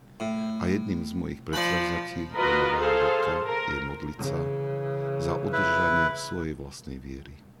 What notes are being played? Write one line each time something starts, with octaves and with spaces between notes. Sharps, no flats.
A2
F3 D5 A5 B5
F4 F#4 A#4 B4 D#5
G#4 A4 C5 F5
A#4
C#3 E3
E4 B4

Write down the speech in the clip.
A jedným z mojich predstavzatí do nového roka je modliť sa za udržanie svojej vlastnej viery.